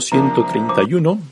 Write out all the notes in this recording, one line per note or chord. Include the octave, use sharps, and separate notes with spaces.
C3 F3 A#3 D4 A#5
F3 D6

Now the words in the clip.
131